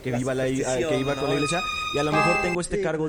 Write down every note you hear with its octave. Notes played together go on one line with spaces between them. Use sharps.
D#6
G#3 G4 G#4 C7 E7